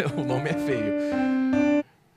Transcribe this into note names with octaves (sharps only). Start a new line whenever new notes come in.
D4
F4
D4
D4
C4
D4